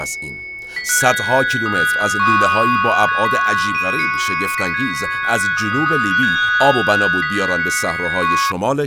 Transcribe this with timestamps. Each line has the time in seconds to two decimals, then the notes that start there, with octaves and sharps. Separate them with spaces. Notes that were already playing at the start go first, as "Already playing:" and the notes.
Already playing: C#7
0.76 B6
0.89 F#6
1.01 G#6
1.66 D#6
1.75 F#6
2.01 D#6
2.19 C#6
2.26 D#6
2.42 D#6
2.59 C#6
2.76 D#6
2.91 F#6
3.09 G#6
3.25 B6
3.75 D#7
3.99 C#7
4.58 B6
4.74 G#6
5.23 F#6
5.40 F#6
5.57 D#6
5.73 D#6
5.86 D#6
5.99 D#6
6.11 F#6
6.23 G#6
6.36 F#6
6.48 F#6
6.60 D#6
7.22 B6
7.35 B6
7.48 B6
7.59 C#7
7.72 C#7
7.88 B6
8.05 G#6
8.22 C#6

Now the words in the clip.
از این؟ صدها کیلومتر از لوله هایی با ابعاد عجیب غریب شگفتانگیز از جنوب لیبی آب و بنا بود بیارن به صحراهای شمال